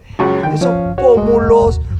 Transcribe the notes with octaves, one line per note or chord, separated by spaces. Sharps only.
C#2 F#2 C#3 F#4 C#6
D3 D#3 G5
F3 C#4 F5
F#4 C#5
G#3 D#5